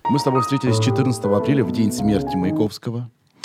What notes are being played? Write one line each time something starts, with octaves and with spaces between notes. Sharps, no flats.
A#5
A#5
D#6
A2
G4
B4
A3
B2
C#2
C#3
G#5
D#3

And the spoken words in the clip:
Мы с тобой встретились 14 апреля, в день смерти Маяковского.